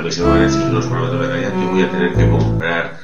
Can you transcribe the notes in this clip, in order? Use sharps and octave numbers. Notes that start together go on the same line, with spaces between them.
C#2 E4
B2
C4
F#3
A1